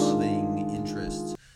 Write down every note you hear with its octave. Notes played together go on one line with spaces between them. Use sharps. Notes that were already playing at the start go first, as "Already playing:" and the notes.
Already playing: D#3 G#3 D4 F4 G#4